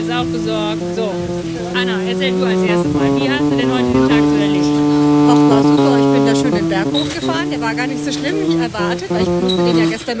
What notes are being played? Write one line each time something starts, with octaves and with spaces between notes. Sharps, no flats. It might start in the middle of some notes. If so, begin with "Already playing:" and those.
Already playing: E3
F3
F#3
F3
F3
E3
F3
F3
F#3
F3
D3
D3
C#3
C#3
C3
D3
C#3
C3
B2
C3
D3
C#3
D3
C#3
D3
F3
E3
E3
C#3
D3
C3
C#3
D3
D#3
E3
F3
F3
F#3
F3
F#3
F3
E3